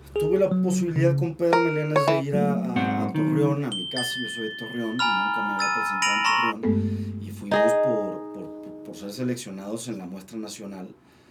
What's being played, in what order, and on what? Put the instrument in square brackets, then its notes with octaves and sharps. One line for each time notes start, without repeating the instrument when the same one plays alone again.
[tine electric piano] G#4
F#3
C#3
[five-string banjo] A#4
C#5
E3
[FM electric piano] F#3 A3 A#3
[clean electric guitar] G#2 C4 F#5
D#3
[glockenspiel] G7
A6 G7
G#5 A#5 B5 F6
E6 A6 D#7
B5 A#6 D7 D#7 F7 F#7
A#5 C6 C#6 A#6 F7
[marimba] G2 G#3 A3 B3 A4
[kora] D#4 G#4 D#5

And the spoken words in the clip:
tuve la posibilidad con Pedro Melenas de ir a, a, Torreón, a mi casa, yo soy de Torreón y nunca me había presentado en Torreón, y fuimos por, por, por ser seleccionados en la muestra nacional.